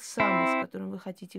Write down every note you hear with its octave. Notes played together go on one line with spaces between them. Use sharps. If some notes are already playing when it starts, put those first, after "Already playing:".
C4 E4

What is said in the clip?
самый, с которым вы хотите